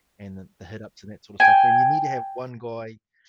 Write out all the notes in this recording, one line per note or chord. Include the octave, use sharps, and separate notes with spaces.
G5 G#5